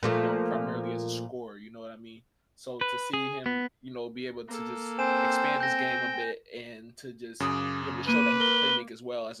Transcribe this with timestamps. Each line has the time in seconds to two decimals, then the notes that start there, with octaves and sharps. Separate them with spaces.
0.03 A#2 F3 A3
2.81 B4
3.14 G#4
3.46 B3
4.49 A#3 A4
4.99 C4 C5 G#5 E7
5.60 G5 G6 A#6
7.40 F#2 C#3 D6 D#6 F#6
8.08 A#3 B4 D6 D#7
8.40 A#4 G7